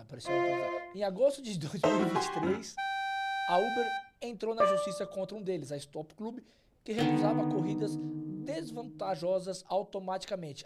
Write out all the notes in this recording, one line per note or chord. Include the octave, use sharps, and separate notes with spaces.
F4 C5 D#5 E5
D#4 A4 C5 E5
G3 E4 F#4
F#4 G4 G#5 C6
F#2 G3
G5
D5
D3 D#3 B3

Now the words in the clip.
Apareceu. Em agosto de 2023, a Uber entrou na justiça contra um deles, a Stop Club, que recusava corridas desvantajosas automaticamente.